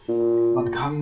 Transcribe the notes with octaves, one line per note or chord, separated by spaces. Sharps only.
A#2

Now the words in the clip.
Man kann